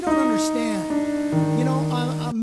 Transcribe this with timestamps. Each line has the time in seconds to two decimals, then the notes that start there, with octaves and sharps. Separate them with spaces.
0.07 D#4
0.90 D4
1.32 D#3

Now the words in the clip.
don't understand. You know, I'm